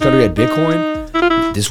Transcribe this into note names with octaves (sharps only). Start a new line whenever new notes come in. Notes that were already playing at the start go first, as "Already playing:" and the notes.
Already playing: D#4
D#4
E4
F4
E4